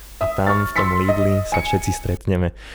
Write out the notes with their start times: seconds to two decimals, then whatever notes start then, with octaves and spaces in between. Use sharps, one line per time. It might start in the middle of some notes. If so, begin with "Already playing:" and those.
0.21 E5 D#6
0.47 C#6 F6 A6
0.76 C6 E6 A6 B6 C#7
1.09 D#5
1.52 G#5 C#7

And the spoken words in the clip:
a tam v tom Lidli sa všetci stretneme.